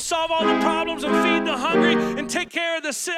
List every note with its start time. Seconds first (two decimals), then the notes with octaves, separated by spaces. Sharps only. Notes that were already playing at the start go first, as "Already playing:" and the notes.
0.40 G#3 C4 E4 G#4
1.06 G#3 C4 E4 G#4
1.71 D#3 F#3 A#3 D#4 G4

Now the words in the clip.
solve all the problems and feed the hungry and take care of the sick?